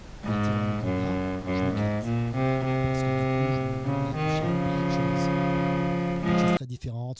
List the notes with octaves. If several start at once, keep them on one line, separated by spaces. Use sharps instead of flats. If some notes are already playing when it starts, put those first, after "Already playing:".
G#2
F#2
F#2
G#2
A#2
C3
C3
C#3
D#3
C#3 F3
F3 G#3